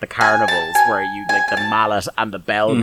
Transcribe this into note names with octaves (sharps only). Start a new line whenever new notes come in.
G#5
A5
G#5
G#5
G#5
A5